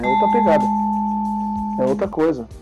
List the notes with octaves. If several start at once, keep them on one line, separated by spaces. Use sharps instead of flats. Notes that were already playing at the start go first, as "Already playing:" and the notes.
G#3 A5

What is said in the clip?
É outra pegada. É outra coisa.